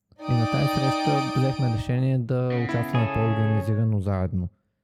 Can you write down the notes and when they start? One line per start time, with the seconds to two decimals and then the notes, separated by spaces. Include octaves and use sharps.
0.22 D#4 D5 G5 D#6 D7
2.52 C#3 B3
2.69 E4
2.95 G#4 A4 C#5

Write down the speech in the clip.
И на тази среща взехме решение да участваме по-организирано заедно.